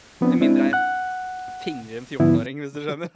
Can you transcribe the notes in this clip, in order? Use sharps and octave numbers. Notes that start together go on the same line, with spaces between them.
F3 B3 C4 D4
G#3 C4 D4 E4
F#5 F#6
G#2 D3 F3 B3 E4